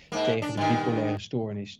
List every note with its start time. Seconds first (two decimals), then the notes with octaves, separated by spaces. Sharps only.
0.12 G#2 A#3
0.42 D4
0.57 G2 D#3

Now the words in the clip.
tegen de bipolaire stoornis.